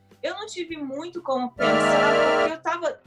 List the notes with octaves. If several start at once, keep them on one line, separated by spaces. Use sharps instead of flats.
D#3 G#3 A#3 D5 E5 F6